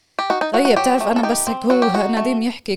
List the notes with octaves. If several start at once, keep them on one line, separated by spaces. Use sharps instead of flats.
G4
D#4 F#4
D#4
F#3 F#4
F#4
F#3 G4
A3
A4
D#4 G4
C4
F#3 F#4
G4
D#4 F#4
A3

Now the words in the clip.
طيب بتعرف أنا بس هيك هو نديم يحكي